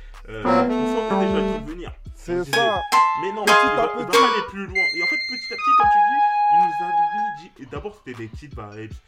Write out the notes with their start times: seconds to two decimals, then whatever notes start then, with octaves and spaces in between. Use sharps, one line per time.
0.45 A#2 F#3 B3 C4
0.69 A3
1.11 G3
2.53 G#5
2.92 E5 A5 C6
3.47 G#4 D#5 F5 C6
4.13 A#4 B4 C#6 D6
4.75 C7
5.58 D#6
5.80 G#5